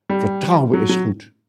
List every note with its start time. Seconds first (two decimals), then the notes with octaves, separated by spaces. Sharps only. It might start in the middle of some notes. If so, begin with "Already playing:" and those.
0.10 G3
0.73 F#3
0.89 F#3